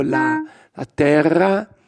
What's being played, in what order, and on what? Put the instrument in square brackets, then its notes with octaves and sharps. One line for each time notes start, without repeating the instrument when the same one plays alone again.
[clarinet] D#4